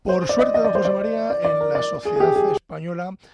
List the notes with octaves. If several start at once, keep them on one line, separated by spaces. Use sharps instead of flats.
C5
D5
D#5
D#5
D5
C5
D5
D5
D5
A#4
D5
G#4
G#4
G4
G#4